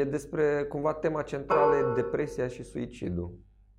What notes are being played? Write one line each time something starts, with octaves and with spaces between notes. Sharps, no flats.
G4 A#4 C5 A5